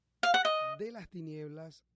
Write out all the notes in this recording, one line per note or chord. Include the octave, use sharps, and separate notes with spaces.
F5
F#5
D#5